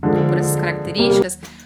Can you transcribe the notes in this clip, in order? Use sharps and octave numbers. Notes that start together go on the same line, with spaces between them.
D3 F3 G#3
C3 G3 A#3